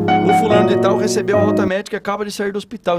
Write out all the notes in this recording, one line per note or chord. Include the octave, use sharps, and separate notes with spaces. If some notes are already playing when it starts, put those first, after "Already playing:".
Already playing: G#2 F3 G#3
F#5
F#5
A#2 F#3 D#5
G#2 F#3 D#5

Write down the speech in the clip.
o fulano de tal recebeu alta médica e acaba de sair do hospital.